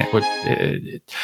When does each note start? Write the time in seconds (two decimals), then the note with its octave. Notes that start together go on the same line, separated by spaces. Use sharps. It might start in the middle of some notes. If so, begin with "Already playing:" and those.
Already playing: C4 D#4 G#4
0.21 G#5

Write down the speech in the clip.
it would it,